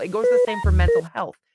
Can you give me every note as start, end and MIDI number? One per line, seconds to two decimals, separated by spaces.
0.24 0.45 71
0.48 0.63 82
0.64 0.87 39
0.88 0.99 70